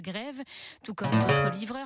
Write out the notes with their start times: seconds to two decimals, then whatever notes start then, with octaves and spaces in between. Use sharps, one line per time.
1.04 C#3
1.12 A2
1.20 E2
1.29 C#3